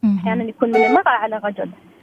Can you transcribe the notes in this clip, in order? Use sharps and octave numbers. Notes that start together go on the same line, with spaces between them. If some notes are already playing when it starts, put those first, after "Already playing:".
A4 F#5